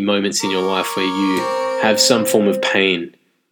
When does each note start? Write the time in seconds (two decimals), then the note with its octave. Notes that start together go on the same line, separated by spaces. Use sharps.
0.41 A#4 C#5 D6
1.37 C4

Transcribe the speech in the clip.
moments in your life where you have some form of pain